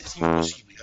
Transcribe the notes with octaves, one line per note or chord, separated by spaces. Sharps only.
E2